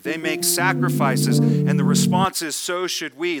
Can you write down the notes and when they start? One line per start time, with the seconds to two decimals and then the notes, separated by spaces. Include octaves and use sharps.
0.05 F3 E4
0.23 F3 F4
0.40 F3
0.58 D3 C4
0.77 D3 B3
0.95 G#3
1.00 A3
1.12 D3
1.23 A#3
1.29 D3
1.38 A#3
1.47 F#3 A3
1.65 F#3
1.84 F#3 A#3
2.01 A#2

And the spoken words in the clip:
They make sacrifices, and the response is, so should we.